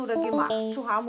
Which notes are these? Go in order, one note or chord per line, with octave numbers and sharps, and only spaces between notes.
E4
A4
D4
A4
A3